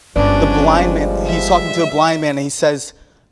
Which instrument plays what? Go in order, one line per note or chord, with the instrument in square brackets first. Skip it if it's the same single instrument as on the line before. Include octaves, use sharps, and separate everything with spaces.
[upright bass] G1 [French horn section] F3 G3 G#3 [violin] C#4 D4 [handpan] B4 D5
[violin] E5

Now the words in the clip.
the blind man, he's talking to a blind man, and he says,